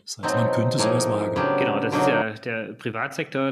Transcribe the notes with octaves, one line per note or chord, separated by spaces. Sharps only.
B2 F#3 A3 C4 D#4
A2 F3 A#3 D#4 G#4
C#3 F#3 B3 D4 G4
D3 F#3 A#3 D#4